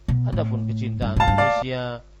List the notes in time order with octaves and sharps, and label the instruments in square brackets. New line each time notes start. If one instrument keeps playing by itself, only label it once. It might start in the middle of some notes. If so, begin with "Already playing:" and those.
[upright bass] B2
A2
G2
[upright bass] A2 [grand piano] F5 A5
[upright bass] G2
[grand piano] D5 F5